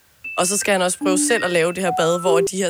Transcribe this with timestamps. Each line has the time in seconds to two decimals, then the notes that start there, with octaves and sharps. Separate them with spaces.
0.24 E7
0.61 G6
1.01 D4
1.28 A#6
1.53 E7
1.86 F#5
1.98 E6
2.26 G4